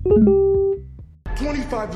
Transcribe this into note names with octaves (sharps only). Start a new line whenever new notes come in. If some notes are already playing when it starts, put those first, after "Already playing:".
F#4
G#4
A3
G#3
G4